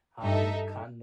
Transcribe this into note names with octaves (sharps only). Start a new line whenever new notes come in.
G2 D#4 A4 E5